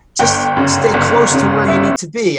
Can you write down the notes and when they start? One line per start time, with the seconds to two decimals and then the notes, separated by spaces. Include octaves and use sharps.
0.19 G1 G5
0.57 F#2 C#3
0.94 G1
1.31 F#2 C#3
1.68 G1 E5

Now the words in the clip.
just stay close to where you need to be.